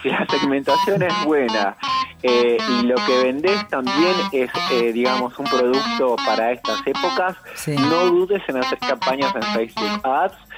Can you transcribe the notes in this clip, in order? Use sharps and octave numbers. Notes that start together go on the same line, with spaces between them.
F#3
G3
G#3
A3
C#4
C4
A3
A3
G#3
G#3
A3
G#3
G3
G#3
G3
F3
F#3
G#3
A#3
A3
A#3
C#4
C4
C#4
C#4
C4
A#3
B3
C4
B3
F#3
G3
G#3
A3
G#3